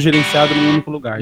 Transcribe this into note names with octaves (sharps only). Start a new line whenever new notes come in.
G3 F#4